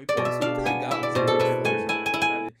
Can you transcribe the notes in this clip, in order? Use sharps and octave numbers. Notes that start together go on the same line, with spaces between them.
D5
B2
E5
D4 F5
B3 G#5
E4 E5
D5
B2 C5
A4
E4 B4
A3 G#5
E4 G#5
G#5
E4
G#5